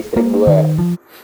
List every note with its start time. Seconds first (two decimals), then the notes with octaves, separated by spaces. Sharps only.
0.16 A#3
0.47 D#3
0.79 F3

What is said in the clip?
strip 2